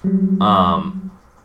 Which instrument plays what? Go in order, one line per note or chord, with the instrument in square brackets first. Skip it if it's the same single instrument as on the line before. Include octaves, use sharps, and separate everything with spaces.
[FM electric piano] F#3 G3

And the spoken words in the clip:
Um